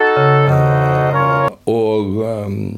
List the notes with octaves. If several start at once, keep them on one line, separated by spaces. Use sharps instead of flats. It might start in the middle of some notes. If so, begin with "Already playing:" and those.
Already playing: D#4 F#4 A4
C#3
C#3 D#4 F#4 A4 C5 D#5
C#4 F4 A#4 C#5